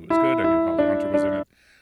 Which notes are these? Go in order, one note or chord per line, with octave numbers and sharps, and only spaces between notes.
E4
E4
D4
D4